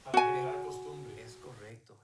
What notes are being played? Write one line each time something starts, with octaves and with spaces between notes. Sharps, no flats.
F#4 G#5